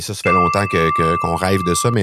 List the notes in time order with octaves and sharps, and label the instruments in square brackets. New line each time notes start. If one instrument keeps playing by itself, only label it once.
[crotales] D6 C7 E7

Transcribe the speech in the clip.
ça, ça fait longtemps qu'on rêve de ça, mais